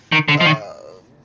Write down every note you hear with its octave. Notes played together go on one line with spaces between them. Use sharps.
D#3
D3
F3
D#3